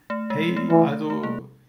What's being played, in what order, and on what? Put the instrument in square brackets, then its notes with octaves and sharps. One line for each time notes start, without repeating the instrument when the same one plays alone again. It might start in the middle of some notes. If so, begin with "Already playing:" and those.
[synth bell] A3
G#3
A3
[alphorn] E3 [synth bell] A3
[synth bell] A3
A#3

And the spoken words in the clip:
Hey, also